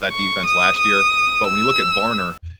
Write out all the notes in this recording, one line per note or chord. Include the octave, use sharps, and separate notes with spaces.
C#6
D#6
D#6
E6